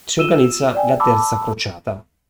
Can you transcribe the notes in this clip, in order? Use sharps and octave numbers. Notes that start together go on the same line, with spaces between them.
F4 E6 D#7 E7 G7
D5 G5 G#5
A5 B5 D6 E6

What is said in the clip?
si organizza la terza crociata,